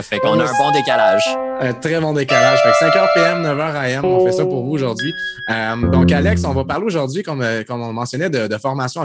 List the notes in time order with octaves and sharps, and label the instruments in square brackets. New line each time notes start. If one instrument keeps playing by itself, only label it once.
[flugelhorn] C5
G#5
E5
C4
[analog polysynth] D5 E5 F5 C7
[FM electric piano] F#3
G#6
F2